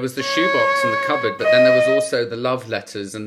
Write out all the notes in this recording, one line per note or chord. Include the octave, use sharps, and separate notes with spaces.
C#5
D#5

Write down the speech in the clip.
was the shoebox in the cupboard, but then there was also the love letters and